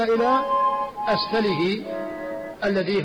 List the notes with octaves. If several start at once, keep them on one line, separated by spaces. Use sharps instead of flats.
C#5 G#5 C6
G#5 C6
D#4 F4 C#5 E5